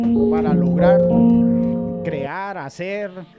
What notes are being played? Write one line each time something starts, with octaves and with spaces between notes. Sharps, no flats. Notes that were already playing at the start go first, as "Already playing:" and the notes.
Already playing: A#3
G#4
F3
C5
A#3